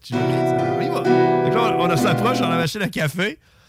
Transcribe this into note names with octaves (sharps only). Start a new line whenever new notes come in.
C3 E3 G3 B3 E4 F#4
F4 G4
C3 E3 G3 B3 E4 F#4
B2 G#3 B3 D4 F4 G4